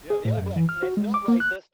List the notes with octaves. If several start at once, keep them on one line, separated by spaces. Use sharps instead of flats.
G#4
A2
F#2
E3
F6
F#4
G#3
D6
A#3
F#6